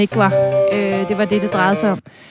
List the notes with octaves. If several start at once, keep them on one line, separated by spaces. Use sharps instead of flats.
C3
G3
G3
F3
F3
F3
F3
D#3
D#3